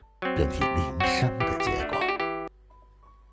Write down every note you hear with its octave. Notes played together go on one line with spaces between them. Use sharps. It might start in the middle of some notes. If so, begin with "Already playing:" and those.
F#3 C4
C3 G4
F#3 C4 F#4
E3 G4
G4
F#4
A3 D4
G4
F#4
G4
E3 G4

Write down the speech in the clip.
遍体鳞伤的结果。